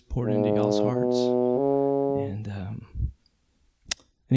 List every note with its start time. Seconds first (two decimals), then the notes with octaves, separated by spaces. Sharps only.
0.24 G#2
0.92 B2
1.58 C#3